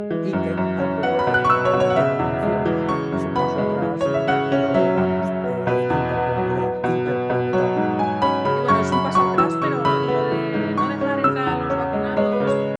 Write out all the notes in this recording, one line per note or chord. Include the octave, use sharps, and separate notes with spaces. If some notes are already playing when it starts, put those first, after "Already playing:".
Already playing: G#3
E3
F#2
F#2
C#4
B3 F#5
B5
B2
F#6
C#6
B3 E6
C#5
B2
C#5
F#5
C#3 E5
E2
G#3
E3
C#3 C#6
F#2
B3 B5
G#3
E3
C#3 C#5
E5
C#3 F#5
C#4
F#3 E5
F#2
F#2
B3
B2 B4
E2
B3
F#3
B3
B2
B3
B2
F#3 C#5
G#2
G#2 G#5
C#4 B5
C#3 B5
F#2 C#6
F#2 B5
F#3 C#6
E3 E6
C#3 C#6
C#3 B5
B3
E3
G#2
G#2 C#6
C#4
C#3 E6
E2
C#4
G#3
G#3 C#5
B4
C#3
C#5